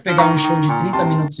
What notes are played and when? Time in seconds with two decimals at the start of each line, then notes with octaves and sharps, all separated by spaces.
0.08 F3
0.18 D#3 A#5 C#6
0.43 D#3
0.68 A#2
0.93 C3 A5 C6